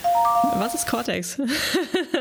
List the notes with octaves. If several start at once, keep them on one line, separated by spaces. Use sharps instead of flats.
F5
A#5
D6
F5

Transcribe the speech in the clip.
Was ist Cortex?